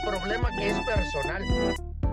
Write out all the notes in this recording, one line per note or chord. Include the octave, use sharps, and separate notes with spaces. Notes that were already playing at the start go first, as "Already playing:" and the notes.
Already playing: F#5
C#3 E3 G3 B3 A5
A2 E3 G3 B3 B5